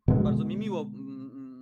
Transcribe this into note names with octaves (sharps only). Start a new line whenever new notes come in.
B2 D3 G#3 B3